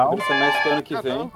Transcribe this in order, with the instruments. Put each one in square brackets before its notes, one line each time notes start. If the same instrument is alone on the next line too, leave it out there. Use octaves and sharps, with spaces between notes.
[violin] D5 [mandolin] C6
[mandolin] G#5
A5
G#5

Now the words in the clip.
primeiro semestre do ano que vem.